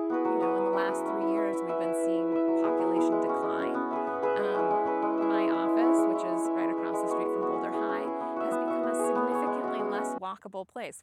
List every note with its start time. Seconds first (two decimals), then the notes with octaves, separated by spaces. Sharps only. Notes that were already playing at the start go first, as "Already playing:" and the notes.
Already playing: E4 G#4
0.10 B3 F#4 B4
0.25 F#3
0.41 B3 F#4 B4
0.57 F#3
0.73 C#4 E4
0.88 F#3
1.05 C#4 E4
1.21 E4
1.37 B4 E5
1.53 E4
1.69 B4 E5
1.84 E4
2.01 B4 E5
2.16 E4
2.32 B4 E5
2.48 F#3
2.64 B3 E4 G#4
2.79 F#3
2.96 B3 E4 G#4
3.12 G#3
3.27 C#4 F#4
3.43 G#3
3.59 C#4 F#4
3.74 B3
3.91 G#4 B4 E5
4.07 B3
4.22 G#4 B4 E5
4.39 G#3
4.55 C#4 E4 B4
4.71 G#3
4.86 C#4 E4 B4
5.02 G#3
5.18 E4 G#4 E5
5.33 G#3
5.50 E4 G#4 E5
5.65 G#3
5.82 E4 C#5
5.98 G#3
6.14 E4 C#5
6.29 E4
6.45 B4 E5
6.61 E4
6.77 B4 E5
6.94 G#3
7.09 B3 F#4 C#5
7.25 G#3
7.41 B3 F#4 C#5
7.56 C#4
7.72 E4 G#4
7.89 C#4
8.04 E4 G#4
8.20 B3
8.36 F#4 E5
8.51 B3
8.68 F#4 E5
8.83 B3
8.99 G#4 C#5
9.15 B3
9.31 G#4 C#5
9.47 G#3
9.64 C#4 F#4
9.79 G#3
9.95 C#4 F#4